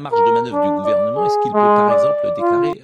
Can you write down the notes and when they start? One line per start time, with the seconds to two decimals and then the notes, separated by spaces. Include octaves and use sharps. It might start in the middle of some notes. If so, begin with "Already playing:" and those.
0.12 A#4
0.53 D4
0.85 D5
1.16 G#4
1.53 G#3
1.90 D5
2.40 F4